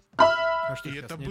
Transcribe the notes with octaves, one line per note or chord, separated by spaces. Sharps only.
E5 B5 F6